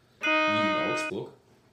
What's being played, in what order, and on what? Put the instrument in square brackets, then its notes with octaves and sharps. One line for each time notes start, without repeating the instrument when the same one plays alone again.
[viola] D#4 [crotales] F#6 C7 D#7 F#7